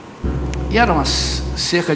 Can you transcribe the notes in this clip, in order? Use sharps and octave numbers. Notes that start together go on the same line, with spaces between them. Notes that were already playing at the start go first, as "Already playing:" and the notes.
C2 B2 D3 F3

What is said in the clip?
e eram umas cerca